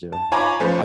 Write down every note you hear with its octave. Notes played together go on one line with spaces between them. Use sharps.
A5
F4 C#5 G#5 A#5 B5 D6
F3 A3 C#4 B4 C5